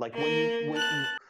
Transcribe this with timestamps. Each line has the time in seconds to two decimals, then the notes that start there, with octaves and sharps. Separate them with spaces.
0.14 A#3 A#4
0.74 A5 F#6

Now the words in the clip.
Like when you when